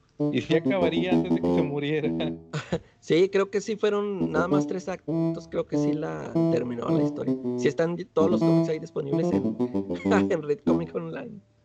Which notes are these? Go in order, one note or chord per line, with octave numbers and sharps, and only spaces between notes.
D3
E3
C3
F2
E2
E2
E2
F2
E2
E2
F2
D3
D3
E3
D3
E3
E3
D3
C3
B2
G2
A2
E3
E3
F3
G2
A2
B2
G2
F2
G2
E2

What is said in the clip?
Y si acabaría antes de que se muriera. sí, creo que sí fueron nada más tres actos, creo que sí la terminó la historia. Sí están todos los cómics ahí disponibles en, en Red Comic Online.